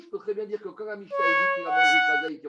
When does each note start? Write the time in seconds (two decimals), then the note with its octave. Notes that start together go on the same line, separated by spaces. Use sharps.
1.12 C#5
1.67 F#5